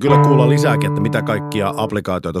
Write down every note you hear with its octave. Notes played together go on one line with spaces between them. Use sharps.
D3 B5